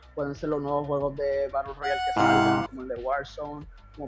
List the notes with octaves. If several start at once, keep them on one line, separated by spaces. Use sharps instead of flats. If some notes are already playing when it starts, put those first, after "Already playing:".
F#5
G#2 C3 E4 F5 F#5